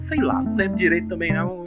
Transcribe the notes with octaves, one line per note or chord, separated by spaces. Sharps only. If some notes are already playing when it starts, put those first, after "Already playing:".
Already playing: F2 C3
C4
C4
A3
G3
A3
C3 G3